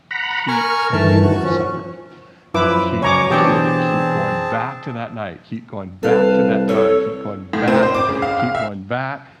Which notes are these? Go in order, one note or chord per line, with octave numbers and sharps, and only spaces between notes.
F#5 A#5 B5
A#4 G#5 A#5 C#6
G2 D#3 E3 A3 A5
F#4 C#6
F3 C#4
F#2 F3 E4 B4 D6 E6
C#2 F#2 F#3 C#5 G#5 A#5 C#6 D6
B2 E3 C4 D4 G4 G#4 G5 A5
C2 A4 B4 F5
A4 C#5
A2
C4
C5
D6
C#3
F5
F5
E5